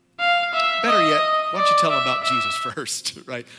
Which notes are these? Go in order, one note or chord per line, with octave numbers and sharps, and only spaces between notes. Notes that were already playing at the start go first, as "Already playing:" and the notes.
F5
E5
D#5
D5
E5
E5